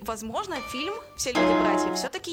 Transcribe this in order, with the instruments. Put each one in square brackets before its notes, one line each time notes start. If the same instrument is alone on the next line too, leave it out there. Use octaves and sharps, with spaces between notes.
[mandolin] D5
[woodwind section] F#3 [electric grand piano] D#4 E5 G#5 [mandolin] F4 G#4